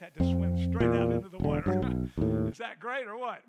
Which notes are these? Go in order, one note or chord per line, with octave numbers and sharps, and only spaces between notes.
F2 C4
E2 A#2
E1 D3
G2 F#3
B1
D#2 A2